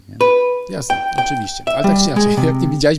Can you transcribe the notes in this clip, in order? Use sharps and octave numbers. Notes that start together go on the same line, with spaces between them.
B4
G5
G5
E5
G3
G#3
C3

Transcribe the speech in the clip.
nie? Jasne, oczywiście. Ale tak czy inaczej, jak nie widziałeś,